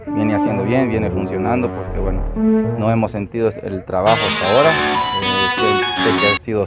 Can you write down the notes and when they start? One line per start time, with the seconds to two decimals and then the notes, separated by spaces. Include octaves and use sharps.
0.07 D4
0.47 B2
0.93 F2
1.12 F#2
1.88 D#1
2.36 A3
2.64 A#2
4.07 D#3
4.27 G#3
4.44 C4
4.64 D2
4.94 B5
5.23 B3
5.59 F#4
5.83 G#5
5.97 F#2
6.18 C#5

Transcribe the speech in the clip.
viene haciendo bien, viene funcionando porque bueno, no hemos sentido el trabajo hasta ahora. Eh, sé que ha sido